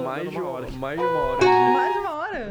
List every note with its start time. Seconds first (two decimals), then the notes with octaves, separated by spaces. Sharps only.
0.97 B4
1.41 F#4 G#5 A#5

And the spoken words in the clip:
Mais de, uma hora. mais de uma hora de. Mais de uma hora?